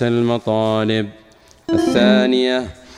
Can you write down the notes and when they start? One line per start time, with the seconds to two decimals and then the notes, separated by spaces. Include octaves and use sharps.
1.69 E4
1.78 F4
1.87 C4
1.96 G#3